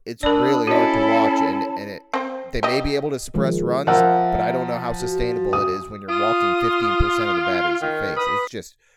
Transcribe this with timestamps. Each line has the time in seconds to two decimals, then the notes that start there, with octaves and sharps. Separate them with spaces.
0.23 D4 A#4 D5 B5 D#6 E6
0.67 C#4 E4 F#4 A4 C#5 D#5 A5 B5
2.14 C4 C5
2.63 G4 D#5
3.34 D#3 F3 G#3
3.87 F3 A#4 E5 F#5 E6
5.00 F#4
5.53 D#6
6.09 F4 D#6
7.82 D#3
8.16 B4 D#6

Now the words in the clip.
It's really hard to watch, and and it they may be able to suppress runs, but I don't know how sustainable it is when you're walking 15% of the batters you face. It's just,